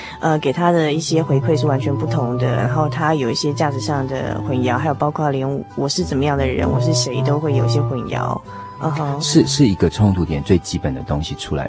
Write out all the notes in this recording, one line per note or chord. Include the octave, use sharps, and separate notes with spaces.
D3
C#3
C#3
A#2
B2
G#2
A2
A#2
B2
A#2
A#2
A2
G#2
G#2
E2
F2
E2
F2
C3
B2
C3
A#2
B2
C#3
D3
D#3
D3
C#3